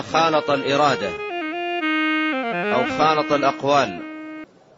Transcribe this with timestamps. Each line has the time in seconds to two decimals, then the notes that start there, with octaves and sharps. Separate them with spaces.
0.09 C4
0.25 A#4
0.86 A#4
1.02 G#4
1.18 G#4
1.30 F4
1.42 D#4
1.53 F4
1.81 D#4
2.33 C4
2.43 A#3
2.53 F3
2.64 G#3
2.75 A#3
2.85 D#4
2.89 C4
3.06 D#4
3.83 F4
3.99 D#4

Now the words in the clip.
خالط الإرادة أو خالط الأقوال